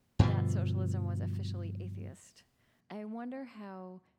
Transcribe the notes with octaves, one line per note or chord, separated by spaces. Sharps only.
G2 B2 D3 F3